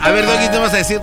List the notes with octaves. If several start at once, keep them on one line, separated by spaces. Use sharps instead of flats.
D#4 F#5
F#5
F#3
G#5
G#5